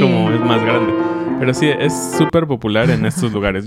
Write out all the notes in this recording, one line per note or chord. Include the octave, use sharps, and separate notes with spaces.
A2
D#4
F3
A#4
A2 C5
F3
C3
F3
C3 A4
F3 G4